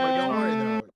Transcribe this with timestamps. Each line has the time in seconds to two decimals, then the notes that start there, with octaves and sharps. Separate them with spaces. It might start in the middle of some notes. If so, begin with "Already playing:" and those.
Already playing: C4
0.34 A3